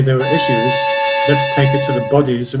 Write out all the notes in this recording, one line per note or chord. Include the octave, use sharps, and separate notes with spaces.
C#5 A5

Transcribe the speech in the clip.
there are issues, let's take it to the bodies of